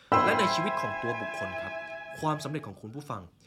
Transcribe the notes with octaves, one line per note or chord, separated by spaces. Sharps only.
C5 E5 G5 G#5 B5 E6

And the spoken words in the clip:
และในชีวิตของตัวบุคคลครับความสำเร็จของคุณผู้ฟัง